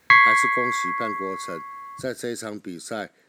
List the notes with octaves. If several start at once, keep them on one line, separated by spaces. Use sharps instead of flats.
C#6 G#6 B6 C7